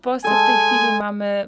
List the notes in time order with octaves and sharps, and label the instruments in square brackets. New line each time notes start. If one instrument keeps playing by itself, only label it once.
[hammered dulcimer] G#3 A4 [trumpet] G#5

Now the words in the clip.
Polsce w tej chwili mamy